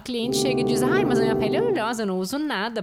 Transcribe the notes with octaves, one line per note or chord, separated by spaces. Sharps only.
D2 C3 D#3 A3 B3 G4